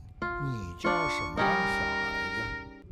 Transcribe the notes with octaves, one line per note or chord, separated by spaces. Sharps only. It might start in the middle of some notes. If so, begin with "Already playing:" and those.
F4
D4 F4 C#6
G3 C#4 D#4 A#4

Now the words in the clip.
：“你叫什么，小孩子？”